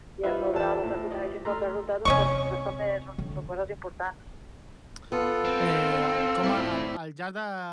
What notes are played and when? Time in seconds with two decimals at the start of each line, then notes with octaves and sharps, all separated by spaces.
0.23 G3 D#4 F4 B4 C5 E5
0.54 E2 A4 A5
0.83 A2
1.10 G4 D5 D#5
1.45 A3 A#5 C6 F6
2.05 C3 C4 C#4 D#5 C#6
3.18 D3
5.12 B3 F4 A4
5.45 C4
6.43 A3 C4 E4 D5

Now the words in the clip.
i a sobre doncs, aconsegueixin bons resultats, doncs, per també són, són coses importants. Eh, com a, al llarg